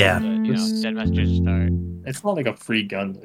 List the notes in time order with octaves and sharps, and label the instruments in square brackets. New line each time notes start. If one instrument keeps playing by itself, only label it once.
[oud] A3
[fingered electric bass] F2